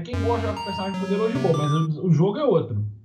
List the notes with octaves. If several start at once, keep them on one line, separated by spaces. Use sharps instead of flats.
F#2
A#5
F#3
C3
D6